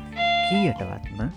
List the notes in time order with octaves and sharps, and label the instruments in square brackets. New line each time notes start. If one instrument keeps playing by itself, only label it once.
[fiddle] F5